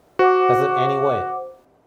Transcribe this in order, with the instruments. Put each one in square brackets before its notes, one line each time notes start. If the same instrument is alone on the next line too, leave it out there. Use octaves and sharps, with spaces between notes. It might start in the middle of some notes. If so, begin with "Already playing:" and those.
[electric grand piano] F#4 [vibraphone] C5 F#5 D6